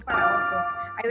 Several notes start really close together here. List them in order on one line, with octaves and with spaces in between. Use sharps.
F6 D6 A6 F5